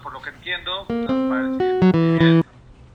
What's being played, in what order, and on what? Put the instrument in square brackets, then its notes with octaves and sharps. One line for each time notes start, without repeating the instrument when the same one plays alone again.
[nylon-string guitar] A#3
C4
F#4
F#3
E3
E3